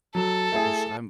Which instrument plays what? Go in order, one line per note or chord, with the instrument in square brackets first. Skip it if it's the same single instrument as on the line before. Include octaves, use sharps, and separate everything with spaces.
[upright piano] F#3 [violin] A4
[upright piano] A3 E4 G#4